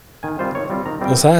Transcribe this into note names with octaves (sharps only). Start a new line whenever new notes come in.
D#3 G#5
G3 C4 F4 C5
D#3 C#5
G3 C4 F4
D#3 A#5
G3 C4 F4 G5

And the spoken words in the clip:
Og það